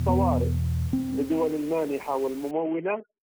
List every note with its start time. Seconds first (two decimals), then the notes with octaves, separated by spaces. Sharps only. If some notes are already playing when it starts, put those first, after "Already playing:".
Already playing: E2 B2
0.09 B3
0.93 C4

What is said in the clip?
طوارئ للدول المانحة والممولة